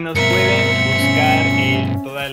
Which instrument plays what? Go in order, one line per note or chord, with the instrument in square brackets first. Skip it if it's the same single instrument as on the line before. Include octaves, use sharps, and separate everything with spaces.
[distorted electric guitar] G2 B2 [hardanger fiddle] C4 E5 [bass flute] A#4 [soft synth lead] C#7
[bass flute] C#4